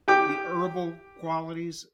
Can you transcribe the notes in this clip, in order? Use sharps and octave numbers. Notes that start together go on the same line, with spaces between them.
G4 G5 D6